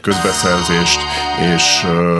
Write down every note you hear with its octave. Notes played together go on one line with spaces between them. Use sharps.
D2 F#5 A#5 C6 D#6 G6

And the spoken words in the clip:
közbeszerzést és